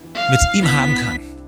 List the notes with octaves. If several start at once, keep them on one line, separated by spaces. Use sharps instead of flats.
F5
B3 B6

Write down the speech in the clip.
mit ihm haben kann.